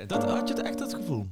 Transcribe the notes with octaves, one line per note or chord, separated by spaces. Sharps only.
A#3 D4 C#5 F5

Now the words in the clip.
En Dat, toen, had je het echt dat gevoel?